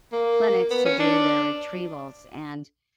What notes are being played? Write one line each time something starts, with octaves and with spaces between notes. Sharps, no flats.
A#3
B3
C#4
D4